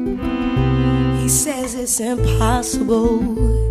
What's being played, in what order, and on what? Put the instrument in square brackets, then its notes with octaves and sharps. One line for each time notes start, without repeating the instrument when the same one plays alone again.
[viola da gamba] B3 C4